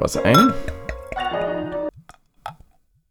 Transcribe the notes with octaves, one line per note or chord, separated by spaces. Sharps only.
A#3 C#4 C5
F#5 C#6 F#6 A6 A#6 F7
F3 G#4 D5 D#5
D#4
D#4 D5